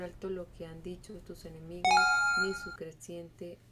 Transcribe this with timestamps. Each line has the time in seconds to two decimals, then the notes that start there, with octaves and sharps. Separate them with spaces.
1.85 F#5
1.91 G#5
1.97 F6